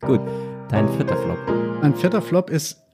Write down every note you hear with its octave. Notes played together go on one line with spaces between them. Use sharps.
C3 G3 A#4
A#4
C3 E3 G#3 C#5
C5
A#4
A#2 F3 G#3 A#4